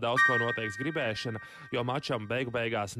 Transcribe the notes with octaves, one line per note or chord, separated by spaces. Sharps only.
D6 G6 A#6